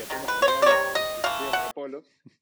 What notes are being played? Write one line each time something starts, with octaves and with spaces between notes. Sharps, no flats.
C3 D#3
B4
C#5
C5
D5
C3 D#3 G3 C#5
D#5
E3 A3 F5
F#5